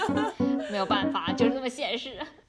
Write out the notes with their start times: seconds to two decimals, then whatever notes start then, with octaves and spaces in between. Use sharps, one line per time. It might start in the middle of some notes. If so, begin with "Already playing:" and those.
0.08 C#4
0.15 C4 D4
0.40 B3 C#4
0.90 C4 D4
1.02 C#4 D#4
1.27 C4 D4
1.39 B3 C#4